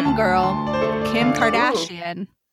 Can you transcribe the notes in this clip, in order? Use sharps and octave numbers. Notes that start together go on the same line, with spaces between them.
D2 A5
A5
D2 C6
D5
C5
A3 A4
D5
D5
D3 F5
D5